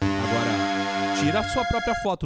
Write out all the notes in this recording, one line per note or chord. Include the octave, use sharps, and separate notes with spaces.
G2
F5 G#6 C7